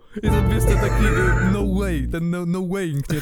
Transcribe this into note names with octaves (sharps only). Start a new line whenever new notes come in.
G#1 D2 A#2 A4
G1
A#1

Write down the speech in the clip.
I ten wiesz, ten taki y, no way, ten no, no way, nie?